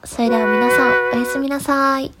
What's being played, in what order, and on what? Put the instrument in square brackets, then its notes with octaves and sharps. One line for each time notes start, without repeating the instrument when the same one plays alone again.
[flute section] F#4 B4